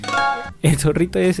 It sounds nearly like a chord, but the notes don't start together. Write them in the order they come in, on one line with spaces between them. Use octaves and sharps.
F#5 C#5 F5 G#5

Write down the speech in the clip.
El zorrito es.